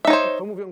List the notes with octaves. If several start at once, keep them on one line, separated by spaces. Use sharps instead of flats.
D#4 C5 C#5 E5